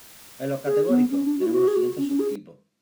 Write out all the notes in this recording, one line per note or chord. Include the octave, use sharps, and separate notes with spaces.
G#4
B3
C#4
D4
F#4
E4
F#4
G#4
F#4
C#4
C#4
G#4